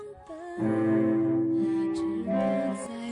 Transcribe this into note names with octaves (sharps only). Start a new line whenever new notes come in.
A2 C3 E4
G3
G3 C4 E5